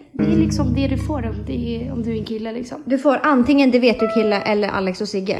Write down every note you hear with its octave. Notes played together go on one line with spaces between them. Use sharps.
D2 G#2 D#3
E5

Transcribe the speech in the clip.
Det är liksom det du får om, är, om du är en kille liksom. Du får antingen det vet du kille eller Alex och Sigge.